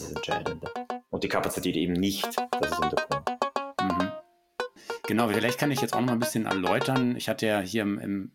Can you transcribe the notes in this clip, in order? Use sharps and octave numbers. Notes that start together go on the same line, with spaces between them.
A#4
G#4
A#4
A#4
B3
B3
A#3
B3
B3
D#4
F4
F#4
D#4
C#4
B3
C#4
C#4
F#4
F4
D#4
B4
A#4
A#4
B4
A#4
B4
A#4
G#4
F#4
D#4
D#4
A#4
G#4
A#4
A#4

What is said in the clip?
das Entscheidende. Und die Kapazität eben nicht. Das ist eben der Punkt. Mhm. Genau, vielleicht kann ich jetzt auch noch mal ein bisschen erläutern. Ich hatte ja hier im, im,